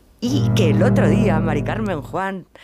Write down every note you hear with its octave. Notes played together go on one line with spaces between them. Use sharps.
G1 A#2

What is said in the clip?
y que el otro día Mari Carmen Juan,